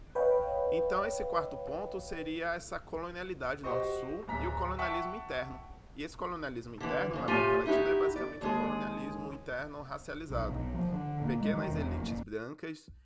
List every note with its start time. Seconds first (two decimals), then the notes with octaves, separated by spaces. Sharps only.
0.15 B4 C#5 D#5 F5 G5 B5
3.64 F#4 G4 C5 D#5 C#6
4.28 D1 A#5 B6
4.79 E5 F#5 G5 A5 C#6 B6
6.80 D3 E3
7.13 F2 C#3
7.28 A2 F4 G4 G#5
7.66 D#4 E4 F#4 G4
8.16 D5
8.41 D#2 G#3 G#4
10.30 B1
10.51 B1
10.74 F3
10.92 D3
11.22 A#2
11.40 G#3
11.54 D#3
11.67 E1
12.02 F#1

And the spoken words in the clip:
Então, esse quarto ponto seria essa colonialidade norte-sul e o colonialismo interno. E esse colonialismo interno na América Latina é basicamente um colonialismo interno racializado. Pequenas elites brancas